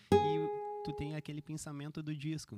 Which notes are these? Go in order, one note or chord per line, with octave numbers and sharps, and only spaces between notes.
G#4